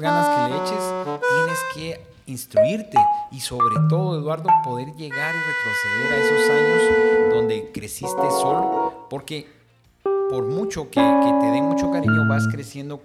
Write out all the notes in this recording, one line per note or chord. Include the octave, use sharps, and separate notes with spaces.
D4
F#3
D3
B4
C5
D#5
G#5
D6
D#3
A5
B4
A#3 B3 A4
F#3 B4
C#3 F#3 F#5 C#6
F#4 A#4 E5
E4 A#5 B5
A#4 B4 A#5
G4
C#4 D5 G#5 B5
A2 A3 F6